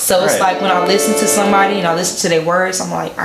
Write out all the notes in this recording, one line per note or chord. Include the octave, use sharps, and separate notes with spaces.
F3 A3 C#4 D4 A4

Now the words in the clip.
So it's Right. like when I listen to somebody and I listen to their words, I'm like, all